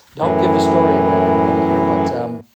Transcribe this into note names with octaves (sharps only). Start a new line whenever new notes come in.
F#2 A2 E3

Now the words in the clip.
don't give the story away to everybody here, but um...